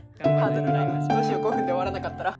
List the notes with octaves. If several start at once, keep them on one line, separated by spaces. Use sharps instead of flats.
D3 E5
D3
D3 F5
D3
A3 G5
A3
C3 G5